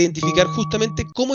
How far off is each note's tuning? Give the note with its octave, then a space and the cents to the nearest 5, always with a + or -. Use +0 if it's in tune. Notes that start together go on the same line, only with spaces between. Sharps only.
D#3 +0 C#6 +35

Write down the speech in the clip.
identificar justamente cómo